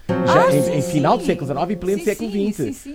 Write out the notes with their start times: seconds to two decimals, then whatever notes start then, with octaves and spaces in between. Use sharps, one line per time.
0.09 F3 F#3 C4